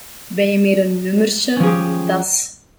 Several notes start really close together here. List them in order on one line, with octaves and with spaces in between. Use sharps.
C#4 F3 G#4 G4